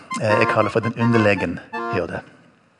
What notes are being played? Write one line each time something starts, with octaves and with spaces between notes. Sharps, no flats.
C6
A#3 F4 A#5
C6
C6
C#6
C6
A#3 F4 A#5
C#6
C6
A5
A#3 F4 A5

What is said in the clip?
jeg kaller for den underlegen hyrde.